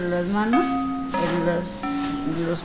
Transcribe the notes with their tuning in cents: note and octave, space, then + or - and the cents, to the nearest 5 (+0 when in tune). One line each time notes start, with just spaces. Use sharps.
C4 +40
G#3 -40
C#4 +40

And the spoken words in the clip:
las manos, en los, los